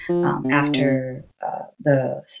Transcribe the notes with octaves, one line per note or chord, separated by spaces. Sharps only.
F3
C3
D3
C3